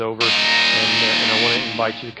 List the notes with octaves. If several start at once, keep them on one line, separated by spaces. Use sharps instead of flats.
A#2 D#4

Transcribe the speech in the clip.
over. And, uh, and I want to invite you to